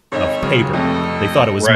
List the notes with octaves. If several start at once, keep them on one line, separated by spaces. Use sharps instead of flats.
G#1 A3 C#4 D#4 C#5
D#2 C#3 F#3
F1 F2 A3 D#4 A4 D#5